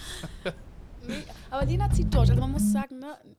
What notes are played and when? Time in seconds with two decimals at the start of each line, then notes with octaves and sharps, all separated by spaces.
1.61 B1
1.90 G#1 E3
2.13 B1 F2
2.37 F1 C4
2.57 G#3